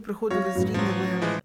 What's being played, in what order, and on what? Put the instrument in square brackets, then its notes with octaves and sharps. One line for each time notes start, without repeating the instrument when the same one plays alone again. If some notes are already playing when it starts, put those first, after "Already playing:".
[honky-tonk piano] F#3 F5 A#6 [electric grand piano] C#5
[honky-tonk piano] A1 F#3
[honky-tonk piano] A1 [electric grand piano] F3 F#3
[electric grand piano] E3 F3 G#3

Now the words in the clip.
приходили з рідними